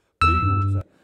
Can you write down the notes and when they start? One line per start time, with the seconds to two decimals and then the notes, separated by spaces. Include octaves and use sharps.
0.22 E2 E6
0.42 G2